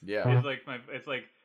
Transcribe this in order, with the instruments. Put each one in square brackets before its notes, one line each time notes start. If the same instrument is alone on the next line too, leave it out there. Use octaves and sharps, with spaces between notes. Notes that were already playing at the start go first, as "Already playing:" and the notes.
[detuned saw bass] B2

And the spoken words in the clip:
Yeah. It's like my it's like